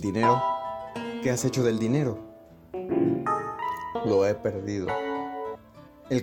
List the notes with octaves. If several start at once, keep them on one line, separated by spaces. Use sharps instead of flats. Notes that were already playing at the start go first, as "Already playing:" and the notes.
G4 E5 B5
A#3
A2
F#3
A#2 C#3 E3 F3 G3
G#4 A4 D#5
A#5 B5
A#3
C#4 A4 F#5 A#5 B5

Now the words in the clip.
dinero? ¿Qué has hecho del dinero? Lo he perdido. El